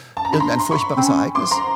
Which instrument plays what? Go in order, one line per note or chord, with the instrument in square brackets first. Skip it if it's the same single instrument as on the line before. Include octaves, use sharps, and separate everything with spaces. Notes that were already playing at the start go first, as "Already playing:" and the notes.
[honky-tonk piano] A5
A#5
[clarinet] C#4 [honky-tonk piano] B5
[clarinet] D4 [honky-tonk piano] A#5 C6
[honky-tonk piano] C6
B5 C#6
[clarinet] C4
C#4
[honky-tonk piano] C6 D6
A#5 C6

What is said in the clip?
irgendein furchtbares Ereignis.